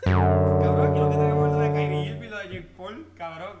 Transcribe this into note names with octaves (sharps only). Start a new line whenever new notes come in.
F#2 D3